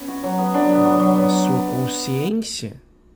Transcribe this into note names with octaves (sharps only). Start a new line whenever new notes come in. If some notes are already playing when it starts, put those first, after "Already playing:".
Already playing: B3 C#4
F#4
F#3
B3
F#3 D4
B3
F#3
F#3
B3